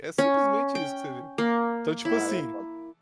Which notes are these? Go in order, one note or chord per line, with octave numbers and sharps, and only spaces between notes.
C#4
G5
A#3
E4